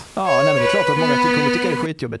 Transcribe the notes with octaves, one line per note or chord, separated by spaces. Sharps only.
C#5
B4
B3